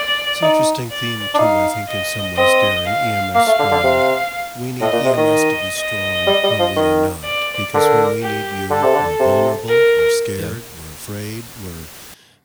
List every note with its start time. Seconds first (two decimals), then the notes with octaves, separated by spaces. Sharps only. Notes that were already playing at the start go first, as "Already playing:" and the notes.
Already playing: D5
0.42 D#4
0.91 D5
1.34 D4
1.39 D#4 F5
1.89 D#5
2.36 C4 D#5
2.86 F5
3.35 A#3 F5
3.47 A3
3.59 D3
3.71 D3
3.84 C3
4.81 A2 D#5
4.93 A#2
5.05 C3
5.18 D#3
5.29 D#5
5.78 D#5
6.27 G3
6.43 G3
6.59 F3
6.76 D#3
7.24 D5
7.73 D3 A#4
8.22 G4
8.70 D3 A4
8.83 C3
8.95 D3
9.19 C3
9.68 A#4